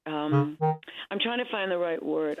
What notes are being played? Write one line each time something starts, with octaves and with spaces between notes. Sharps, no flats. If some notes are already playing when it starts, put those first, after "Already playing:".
C#3
D#3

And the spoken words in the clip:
Um, I'm trying to find the right word.